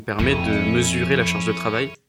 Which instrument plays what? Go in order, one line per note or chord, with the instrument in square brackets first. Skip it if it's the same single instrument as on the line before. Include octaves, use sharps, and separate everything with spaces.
[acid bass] F2 [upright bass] F3 [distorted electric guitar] C#4 [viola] E4 A4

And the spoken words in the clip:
permet de mesurer la charge de travail